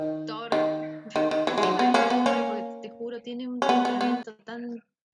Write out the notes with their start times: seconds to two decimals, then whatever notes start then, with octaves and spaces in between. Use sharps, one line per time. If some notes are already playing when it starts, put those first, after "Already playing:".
Already playing: D#3
0.52 D#3
1.16 D#3
1.31 D#3
1.47 E3
1.58 G#3
1.63 F#3
1.79 B3
1.94 A#3 C#4
2.10 B3
2.26 A#3 C#4
3.62 C#4
3.69 B3
3.85 B3
4.01 B3